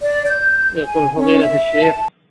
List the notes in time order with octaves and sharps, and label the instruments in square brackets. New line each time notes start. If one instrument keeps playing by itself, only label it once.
[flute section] D5
G6
G#5
C#4
E5
A5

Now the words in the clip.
يقول فضيلة الشيخ